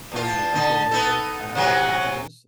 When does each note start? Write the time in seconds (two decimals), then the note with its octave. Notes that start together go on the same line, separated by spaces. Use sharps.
0.12 E2 F4 A5
0.54 D3 D#4
0.91 B3 D#4 A4
1.55 C3 E3 F#3 F#5